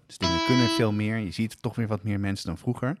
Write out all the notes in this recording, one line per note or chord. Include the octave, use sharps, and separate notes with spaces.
E4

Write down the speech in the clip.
Dus dingen kunnen veel meer. Je ziet toch weer wat meer mensen dan vroeger.